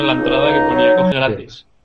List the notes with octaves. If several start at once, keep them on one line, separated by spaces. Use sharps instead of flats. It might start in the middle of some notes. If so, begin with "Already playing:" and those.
Already playing: D#4
C#2
D#4
F#3
F#3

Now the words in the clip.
En la entrada que ponía coge gratis.